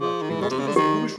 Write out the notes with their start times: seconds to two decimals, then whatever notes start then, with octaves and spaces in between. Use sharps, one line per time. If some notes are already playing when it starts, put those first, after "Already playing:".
Already playing: F3 G#4
0.22 D#3
0.30 E3
0.41 B2
0.50 C3
0.59 C#3
0.68 D3
0.76 D#3 G4